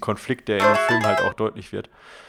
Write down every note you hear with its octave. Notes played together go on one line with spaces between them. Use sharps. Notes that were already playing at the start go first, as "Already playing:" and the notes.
A3 D4 C5
F#4 G#4 E5
E4 A5
G#4 E5
C5